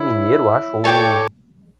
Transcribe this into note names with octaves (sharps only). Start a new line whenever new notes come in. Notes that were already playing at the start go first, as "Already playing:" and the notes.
Already playing: E4 C#5
A4 C#5 G5 D6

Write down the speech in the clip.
Mineiro, acho, ou